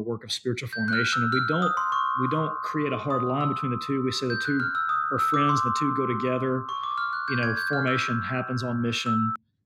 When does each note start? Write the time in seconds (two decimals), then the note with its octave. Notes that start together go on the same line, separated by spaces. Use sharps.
0.73 G6
0.88 F#6
0.93 F6
1.13 E6
1.32 F6
1.62 D#6
1.77 C6
1.92 C#6
3.10 D#6
3.41 E6
4.30 G6
4.45 F#6
4.60 F6
4.75 E6
4.89 D#6
5.19 E6
5.34 D6
5.49 C6
6.69 C#6
6.84 D6
6.98 F6
7.13 F#6
7.28 G6
7.43 G#6
7.57 G6
7.73 F6
7.87 E6
9.06 E6